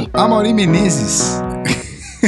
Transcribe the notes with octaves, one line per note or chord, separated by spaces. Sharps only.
B2 F#3 D#5 D#6
C#3 E3 G#3
B2 F#3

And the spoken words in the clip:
chamo Amauri Menezes.